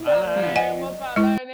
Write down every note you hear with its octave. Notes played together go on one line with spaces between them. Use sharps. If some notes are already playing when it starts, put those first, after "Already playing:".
D5 A#5
D#5 F#5 G#5
G#3 E4